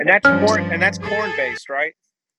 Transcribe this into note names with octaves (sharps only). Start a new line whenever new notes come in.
G2 F3 G3 C#4 F6
G#4 A4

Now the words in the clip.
And that's corn, and that's corn based, right?